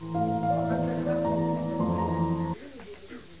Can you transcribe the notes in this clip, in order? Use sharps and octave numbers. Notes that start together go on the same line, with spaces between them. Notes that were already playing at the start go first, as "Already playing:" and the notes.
Already playing: A2 E3 A#5 C6
A2 F5
F5
E3 F5
D5
E5
D5
E2 C5
E3
D5
E2 A#5
E3
F2 C6
A#5
E3